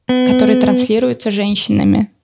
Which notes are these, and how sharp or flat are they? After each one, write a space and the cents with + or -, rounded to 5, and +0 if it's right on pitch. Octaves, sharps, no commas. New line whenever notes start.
B3 +35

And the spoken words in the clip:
которые транслируются женщинами?